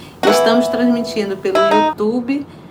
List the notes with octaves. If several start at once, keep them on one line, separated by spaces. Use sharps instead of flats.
F#4
E3 B3 E4
E4
D#4